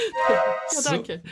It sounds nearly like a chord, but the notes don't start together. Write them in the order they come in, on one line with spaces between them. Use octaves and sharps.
A#5 C5 D#5 E5 F#5